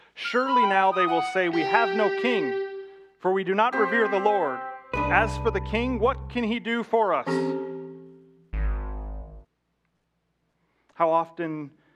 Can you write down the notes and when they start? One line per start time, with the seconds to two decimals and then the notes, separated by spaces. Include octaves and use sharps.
0.24 F6
0.45 B5
0.62 G5
0.91 D#6
1.07 F#5
1.53 G4
3.72 C4 G4
4.94 C2 D4 G#4 B4
7.27 E3 C4 C#4 G4 A4 A#5
8.53 G#1